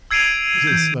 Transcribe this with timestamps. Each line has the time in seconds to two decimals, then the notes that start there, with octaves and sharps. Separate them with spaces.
0.11 E6 G#6 C7 D7 D#7 F7
0.67 G6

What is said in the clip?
precis. Mm.